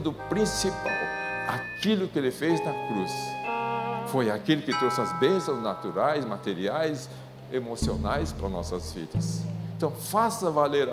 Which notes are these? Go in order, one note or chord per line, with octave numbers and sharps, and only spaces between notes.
D#4 G4 C5
A6 D#7
G#4 G#5 A5
A#3 E7
G#5 B5 E6 G6 B6 C#7
E1 D#2 C#3 A3
A2 E3 F#3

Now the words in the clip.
do principal, aquilo que Ele fez na cruz. Foi aquilo que trouxe as bênçãos naturais, materiais, emocionais para nossas vidas. Então, faça valer